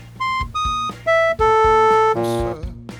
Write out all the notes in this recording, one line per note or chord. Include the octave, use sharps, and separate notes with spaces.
C6
D#6
E5
A4
A#2